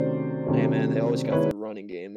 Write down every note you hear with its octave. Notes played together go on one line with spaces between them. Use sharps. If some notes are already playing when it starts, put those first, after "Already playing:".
Already playing: C3 D#3 F#3 A3 C#4 C5 D5
C3 D#3 F#3 A3 C#4
D#3 G#3 B3 E4 B4 C#5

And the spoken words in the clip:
Hey man, they always got the running game.